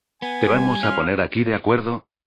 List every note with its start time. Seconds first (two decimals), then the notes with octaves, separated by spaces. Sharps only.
0.22 B3 G#5
0.46 G3
0.83 C#4 F4 F5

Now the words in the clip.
¿Te vamos a poner aquí de acuerdo?